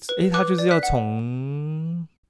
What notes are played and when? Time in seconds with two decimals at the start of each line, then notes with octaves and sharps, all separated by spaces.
0.09 B4
0.34 B4 D6 F#6
0.58 D5
0.71 F#6 B6
0.83 F#5